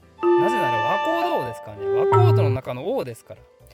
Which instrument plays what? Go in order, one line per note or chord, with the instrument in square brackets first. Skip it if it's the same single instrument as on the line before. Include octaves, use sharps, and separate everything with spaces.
[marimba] F4 [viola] D5 A5
[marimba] F5
[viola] G4
[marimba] A2 A#5 E6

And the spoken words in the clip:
なぜなら和光堂ですからね和光堂の中の王ですから。